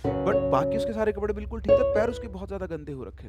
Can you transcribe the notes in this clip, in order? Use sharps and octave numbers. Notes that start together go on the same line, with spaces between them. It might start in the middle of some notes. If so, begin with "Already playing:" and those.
F#2 C#3 F#3 C#4 B4
C#5
C#5
B4